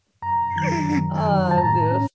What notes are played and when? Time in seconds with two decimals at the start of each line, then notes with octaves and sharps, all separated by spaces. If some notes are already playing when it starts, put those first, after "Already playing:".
0.22 F#2 A#5
0.56 D#3 F#3
0.90 F#2
1.24 D#3 F#3
1.51 A5
1.57 A2 A#5
1.91 C#4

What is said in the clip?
Ah, Deus,